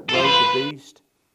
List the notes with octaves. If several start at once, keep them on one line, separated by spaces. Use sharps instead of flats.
A4
F4
C5
B4